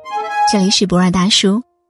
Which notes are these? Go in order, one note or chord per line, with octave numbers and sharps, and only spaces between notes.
C6
G#5
A4
E5
G#5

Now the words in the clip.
这里是博尔大叔，